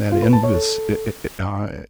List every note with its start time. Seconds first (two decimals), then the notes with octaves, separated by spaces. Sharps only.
0.12 F4
0.22 B4
0.33 A5
0.43 C#5
0.54 A4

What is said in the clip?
that envis, uh,